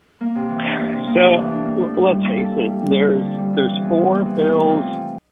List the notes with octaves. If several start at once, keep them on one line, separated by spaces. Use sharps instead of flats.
A#3
C3
E3
D4
A#3
C3
A#3
A2
E3
D4
A#3
A2
E4
G3
A#3
A4
E4
G3
G3
F2
D3
D4
G3
F2
E3
E2
C3
A#3
E3
E2
A3
F2
E3